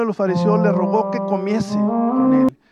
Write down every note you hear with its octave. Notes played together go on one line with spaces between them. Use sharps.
F3
G3
G#3
A#3
C4